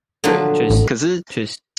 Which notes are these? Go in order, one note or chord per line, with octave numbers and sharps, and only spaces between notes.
D3 F3 F#3
A1